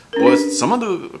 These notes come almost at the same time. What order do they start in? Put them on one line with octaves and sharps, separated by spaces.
A#4 C#4 B4 G4 D4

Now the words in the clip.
我什么都